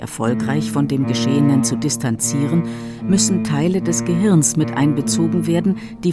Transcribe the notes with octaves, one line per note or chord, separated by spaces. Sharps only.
A2
A#2
A#2
A2
A#2
A#2
A2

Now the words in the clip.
erfolgreich von dem Geschehenen zu distanzieren, müssen Teile des Gehirns mit einbezogen werden, die